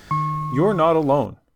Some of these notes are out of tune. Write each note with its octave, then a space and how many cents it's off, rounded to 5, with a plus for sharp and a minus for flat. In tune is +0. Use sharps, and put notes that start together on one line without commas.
D#3 -35 C#6 -30